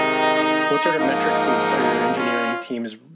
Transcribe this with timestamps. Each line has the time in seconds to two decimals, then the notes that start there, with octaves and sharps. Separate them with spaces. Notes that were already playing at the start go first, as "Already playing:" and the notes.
Already playing: C3 D#3 G#3 D#4
0.99 G#2 F3 A#3 D#4
1.77 D#4
2.17 C#4 F4